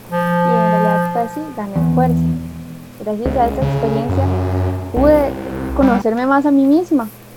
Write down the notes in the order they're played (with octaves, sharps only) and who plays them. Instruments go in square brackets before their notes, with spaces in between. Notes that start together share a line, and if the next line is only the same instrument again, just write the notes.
[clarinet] F3
[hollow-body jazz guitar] E2
[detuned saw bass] C#2
C#3
F#2
C2
G3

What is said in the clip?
y en realidad fue así, gané fuerza. Gracias a esta experiencia pude conocerme más a mí misma